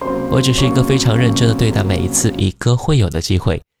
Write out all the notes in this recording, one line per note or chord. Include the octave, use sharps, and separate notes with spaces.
C#2 C3 F#3 A#3 C5 C6
C#2 C3 F#3 A#3 C#5 C#6
C#2 C3 F#3 A#3
C#2 C3 F#3 A#3